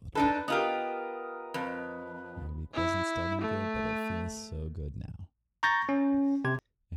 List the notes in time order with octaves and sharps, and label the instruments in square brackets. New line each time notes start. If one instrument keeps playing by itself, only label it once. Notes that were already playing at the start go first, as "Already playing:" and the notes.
[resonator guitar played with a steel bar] D4 D#4 A4 [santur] B4
[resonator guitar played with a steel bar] B3 F4 G4 [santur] A#4 D#5
[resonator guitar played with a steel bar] F2 [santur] B4
[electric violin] E4
A3
[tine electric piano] A#5 C#6 G6 A6 A#6
C#4
C3 G#6